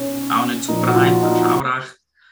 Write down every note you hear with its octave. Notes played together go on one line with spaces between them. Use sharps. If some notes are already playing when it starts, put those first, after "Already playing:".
Already playing: B2 C#4 D#4
A#2 F3 D#4
F#4
F3 F4
D#4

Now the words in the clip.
auch nicht zu breit, da hast du auch recht.